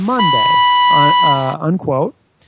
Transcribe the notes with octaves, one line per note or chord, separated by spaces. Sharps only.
B5